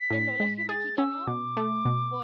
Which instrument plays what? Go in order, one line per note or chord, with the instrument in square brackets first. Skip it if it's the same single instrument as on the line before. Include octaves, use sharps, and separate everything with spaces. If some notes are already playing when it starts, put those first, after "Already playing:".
Already playing: [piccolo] B6
[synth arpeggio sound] A2
G#3
[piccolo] B6
[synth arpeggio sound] G#4 [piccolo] A6
[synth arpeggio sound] C#4 [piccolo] E6
[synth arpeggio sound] B2 [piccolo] D6
[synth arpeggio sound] A3
B2